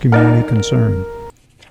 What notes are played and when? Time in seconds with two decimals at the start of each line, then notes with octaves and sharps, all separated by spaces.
0.12 D#4 A#4 D5 F#5